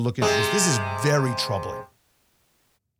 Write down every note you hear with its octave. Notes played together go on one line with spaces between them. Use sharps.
C3 G#3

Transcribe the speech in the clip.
look into this. This is very troubling.